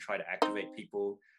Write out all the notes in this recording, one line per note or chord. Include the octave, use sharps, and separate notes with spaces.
C4 D#4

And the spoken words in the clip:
try to activate people?